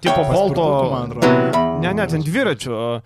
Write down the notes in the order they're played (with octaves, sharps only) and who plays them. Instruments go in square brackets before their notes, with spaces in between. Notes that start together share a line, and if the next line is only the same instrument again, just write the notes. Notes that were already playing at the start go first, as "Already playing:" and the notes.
[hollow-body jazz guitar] D2 C#5 G5
C3 E3 F#3 B3
E2 B5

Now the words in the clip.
Tipo Bolto. Man atrodo, ne? Ne, ne, ten dviračių,